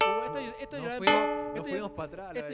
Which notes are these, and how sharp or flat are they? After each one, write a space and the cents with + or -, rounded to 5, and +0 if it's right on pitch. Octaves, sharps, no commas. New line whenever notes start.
A4 +5 D5 +10
D4 +0 G#4 +45 D5 +35